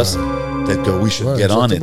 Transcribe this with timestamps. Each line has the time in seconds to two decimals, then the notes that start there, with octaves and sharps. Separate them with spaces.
0.09 B1 C#3 C#4 B4 C5 D6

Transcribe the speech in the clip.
us, peut-être que we should Ouais, get on it.